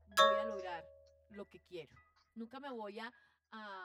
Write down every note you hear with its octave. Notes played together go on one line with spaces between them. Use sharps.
C#5 D#5 C#6 E6 G#6